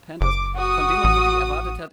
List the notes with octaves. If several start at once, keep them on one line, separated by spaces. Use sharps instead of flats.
F#1 D6
F#4 D#6
A1